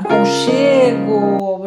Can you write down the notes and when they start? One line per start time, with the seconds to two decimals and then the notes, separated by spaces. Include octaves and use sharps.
0.05 G#4
0.09 C#3 F4 A#4
0.47 F3 A#3 D#4
0.84 C#3
1.22 A#3 D#4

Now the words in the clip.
aconchego.